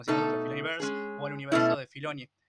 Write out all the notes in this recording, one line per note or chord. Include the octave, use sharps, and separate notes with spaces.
B2 A3 D#4 A4
G#3 C#4 G#4
B2 A3 C#4 E4